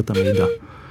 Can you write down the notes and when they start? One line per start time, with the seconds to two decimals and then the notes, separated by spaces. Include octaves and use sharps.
0.15 A#4
0.24 C5
0.34 A#4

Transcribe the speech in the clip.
את המידע.